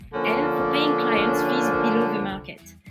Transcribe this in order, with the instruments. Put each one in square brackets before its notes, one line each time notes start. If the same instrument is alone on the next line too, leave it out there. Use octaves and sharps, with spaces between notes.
[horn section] D3 F3 A#3 C#4 D4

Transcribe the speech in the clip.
and for paying clients fees below the market.